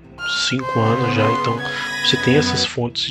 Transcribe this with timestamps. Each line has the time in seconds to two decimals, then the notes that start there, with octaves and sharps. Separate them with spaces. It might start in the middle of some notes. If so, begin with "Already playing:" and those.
0.20 F6
0.61 C#3 B3 C5
1.21 C6
1.61 B5 G#6 A#6 D#7
2.02 F#2 B3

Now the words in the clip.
cinco anos já, então você tem essas fontes